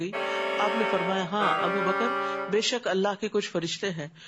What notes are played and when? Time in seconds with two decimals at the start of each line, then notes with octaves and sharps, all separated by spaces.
0.12 C3 G3 A3 A#3 C#4
1.39 D#3 E3
1.57 C#3 G3